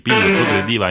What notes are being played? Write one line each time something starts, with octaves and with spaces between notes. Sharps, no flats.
A3
G3
E3
D3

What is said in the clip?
PIL progrediva